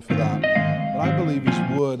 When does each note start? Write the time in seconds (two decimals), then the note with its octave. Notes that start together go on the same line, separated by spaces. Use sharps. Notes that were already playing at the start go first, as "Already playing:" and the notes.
0.10 G#2 D#3 C4 F4
0.44 D#5
0.55 G#2 D#3 G#3 C4 F5
1.01 G#2 D#3 G#3 C4
1.47 A#2 F3 C4 F4 G#5